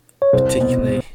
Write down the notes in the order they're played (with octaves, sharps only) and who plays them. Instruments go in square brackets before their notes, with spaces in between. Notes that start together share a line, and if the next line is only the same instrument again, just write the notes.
[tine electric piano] C#5
[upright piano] C2 [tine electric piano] C5
[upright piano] B2